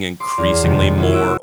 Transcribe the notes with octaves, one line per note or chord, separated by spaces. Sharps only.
C6 D6
E2 F6
F2 C3 D#3 G#3 B3
C#4 E4 F4
F#4 E6 D7